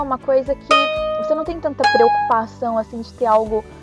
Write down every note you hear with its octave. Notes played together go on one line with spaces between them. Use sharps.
D#5
G#5